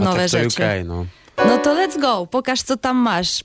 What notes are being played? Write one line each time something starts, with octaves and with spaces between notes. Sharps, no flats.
D4 F#4 B4 C#5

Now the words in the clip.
A Nowe tak to rzeczy. UK, no. No to let's go. Pokaż, co tam masz.